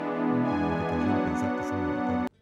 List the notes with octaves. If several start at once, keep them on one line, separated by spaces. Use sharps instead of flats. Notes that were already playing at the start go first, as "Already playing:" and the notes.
Already playing: E3 G#3 B3 D4
G#5
F#3 B3 D4 F#5